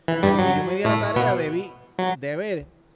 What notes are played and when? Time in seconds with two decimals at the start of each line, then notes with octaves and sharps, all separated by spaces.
0.08 E3
0.23 G2 G3
0.38 F#3
0.85 A2 A3
1.16 B2 B3
1.99 F#3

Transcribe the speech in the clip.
Y yo me di a la tarea de, vi- de ver,